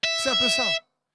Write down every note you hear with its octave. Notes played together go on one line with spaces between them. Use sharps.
E5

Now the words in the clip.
C'est un peu ça.